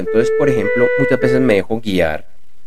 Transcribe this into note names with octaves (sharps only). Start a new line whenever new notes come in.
A4
B4
A4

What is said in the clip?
Entonces, por ejemplo, muchas veces me dejo guiar